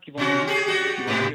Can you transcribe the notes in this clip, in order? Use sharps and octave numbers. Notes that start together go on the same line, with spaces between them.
B2 C#4 F#4
G4 G#4
G3 F#4 G4
G#2 A#3 G4